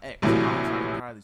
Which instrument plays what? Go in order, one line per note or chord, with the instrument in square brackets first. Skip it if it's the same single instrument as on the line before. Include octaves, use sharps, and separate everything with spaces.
[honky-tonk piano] A#1 A2 C3 E3 F#3